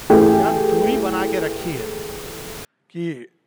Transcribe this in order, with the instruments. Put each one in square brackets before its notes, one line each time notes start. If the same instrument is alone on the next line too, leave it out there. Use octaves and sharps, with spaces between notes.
[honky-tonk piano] E3 A3 G4 G#4